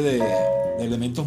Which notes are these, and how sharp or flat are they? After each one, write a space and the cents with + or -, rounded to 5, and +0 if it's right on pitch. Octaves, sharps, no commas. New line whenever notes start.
C#5 +0 E5 -15 A#5 +0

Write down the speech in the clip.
de, elementos